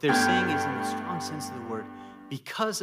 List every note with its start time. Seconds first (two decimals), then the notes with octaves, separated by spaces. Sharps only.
0.08 G2 A3 B3 G5 F6 G#6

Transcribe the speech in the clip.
they're saying is, in the strong sense of the word, because